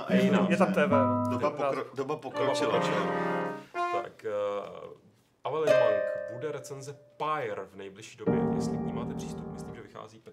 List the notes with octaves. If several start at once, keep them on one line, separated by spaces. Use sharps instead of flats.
F#3 G3 D#5
G#2 B3 D#5 B5 D#6 E6
D4 D5
C#3 F3 G3 D#4
F4
C5 D5 D#5
D#1 A1 A#3 A#4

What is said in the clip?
a Je je, jiná. Je tam dobře. TV, no. Doba, Doba pokro, doba pokročila. Doba pokročila, no. Tak, uh, Avalin Monk bude recenze Pyre v nejbližší době, jestli k ní máte přístup. Myslím, že vychází